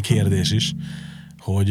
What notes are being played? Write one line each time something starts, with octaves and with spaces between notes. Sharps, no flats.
D#1 D3 F3 A3